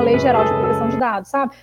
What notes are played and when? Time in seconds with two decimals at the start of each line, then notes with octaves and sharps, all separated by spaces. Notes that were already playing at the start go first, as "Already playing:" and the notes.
Already playing: F#2 C#3 G#3 B4
0.14 F#2 B4
0.35 G#4
0.39 A4
0.51 C#3 G#3
0.63 A4